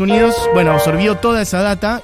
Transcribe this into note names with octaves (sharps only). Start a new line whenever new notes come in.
A#4 F5
A#4
D5 G5 C6